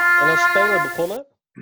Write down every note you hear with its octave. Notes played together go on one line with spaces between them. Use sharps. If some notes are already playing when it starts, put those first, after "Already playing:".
Already playing: F4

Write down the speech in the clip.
En als speler begonnen.